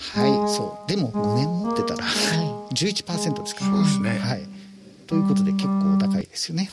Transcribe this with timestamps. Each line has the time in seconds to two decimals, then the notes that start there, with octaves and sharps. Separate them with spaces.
0.15 G#3
1.14 G#3
1.64 A#3
2.13 G#3
3.12 G#3
3.61 G3
5.11 G3
5.60 G3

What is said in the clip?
はい、そう。でも5年持ってたら、はい11%ですから。そうですねはい。ということで結構お高いですよね。